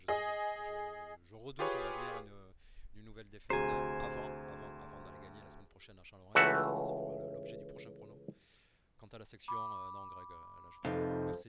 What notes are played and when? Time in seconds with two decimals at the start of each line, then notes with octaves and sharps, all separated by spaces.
0.08 G#4 D#5
1.59 F4 G4 G#4 B4 C#5
3.50 D2 C3 F#4 G#4 C5 G#5 A#5
6.35 C#2 E3 A3 F#4 E5 F#5
9.48 B5 D6
10.85 F2 C3 D#4